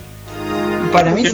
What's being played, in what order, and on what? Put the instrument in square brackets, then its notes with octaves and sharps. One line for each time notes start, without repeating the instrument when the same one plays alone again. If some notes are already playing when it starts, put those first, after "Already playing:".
[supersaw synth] D#3 G#3 F4 A#5 D#6